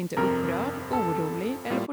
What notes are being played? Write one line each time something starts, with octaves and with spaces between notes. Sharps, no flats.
G1 F2 C3 F3 C4 A#4
A4
A2 G3 A#3 F4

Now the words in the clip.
inte upprörd, orolig eller på